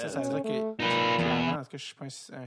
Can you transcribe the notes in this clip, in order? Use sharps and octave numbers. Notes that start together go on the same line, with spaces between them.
C#4
A3
A#2 D#4 B4
E2